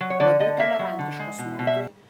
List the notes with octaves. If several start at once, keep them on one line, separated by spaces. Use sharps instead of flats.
F#3
C#5
D3 D5
D3 D#5
A#3 E5
F#3
D3
G#3
B2
B2
E5